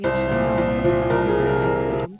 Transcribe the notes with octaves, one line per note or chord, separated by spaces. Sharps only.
C2 C5
A#2 F3
C2
A#2 F3
C2 A#4
G#4
C3 F3
A#4
C2 A#4
C3 F3